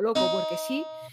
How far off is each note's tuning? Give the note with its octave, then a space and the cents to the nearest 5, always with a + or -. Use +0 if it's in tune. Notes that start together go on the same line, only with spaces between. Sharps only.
D#4 +20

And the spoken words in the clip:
loco, porque sí,